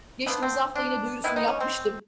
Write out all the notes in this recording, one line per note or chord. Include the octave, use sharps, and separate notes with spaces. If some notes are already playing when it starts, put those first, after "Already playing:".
D3 F3 A3 B3
C4
D4
D#3 G#3 B3 E4
D#4
C#4
C4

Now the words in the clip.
geçtiğimiz hafta yine duyurusunu yapmıştım.